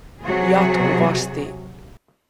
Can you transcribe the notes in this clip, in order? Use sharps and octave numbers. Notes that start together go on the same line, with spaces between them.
C3 F#3 F#4 G#4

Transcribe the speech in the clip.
jatkuvasti